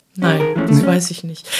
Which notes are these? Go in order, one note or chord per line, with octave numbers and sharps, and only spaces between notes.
C#4 G4
D#3 G#4 A#4
E3 F3 G#3 A3 C#4
A3
C#4